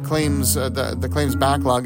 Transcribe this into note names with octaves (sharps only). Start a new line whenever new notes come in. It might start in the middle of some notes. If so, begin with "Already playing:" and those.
Already playing: C#3
F2 G#3
F2
F2
F2 C#4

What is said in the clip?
claims uh, the the claims backlog